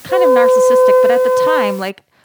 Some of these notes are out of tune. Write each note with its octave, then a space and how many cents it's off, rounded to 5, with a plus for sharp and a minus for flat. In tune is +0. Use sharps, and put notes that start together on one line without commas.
C5 -45